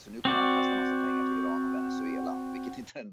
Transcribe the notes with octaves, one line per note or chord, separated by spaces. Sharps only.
C4 F#4 D5